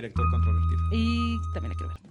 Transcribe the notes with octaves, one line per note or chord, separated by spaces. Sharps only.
E2 D#6